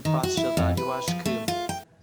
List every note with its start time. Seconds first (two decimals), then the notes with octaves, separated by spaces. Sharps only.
0.05 D#3
0.23 F#4
0.37 E4
0.57 F2
0.77 B4
1.08 F3
1.26 A3
1.48 F4
1.69 G5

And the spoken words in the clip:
passos a dar, eu acho que,